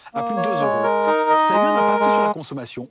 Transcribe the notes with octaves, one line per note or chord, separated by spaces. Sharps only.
A#3
C#5
G#3
A#4
D#4
D#5
G#3
A#4
G#3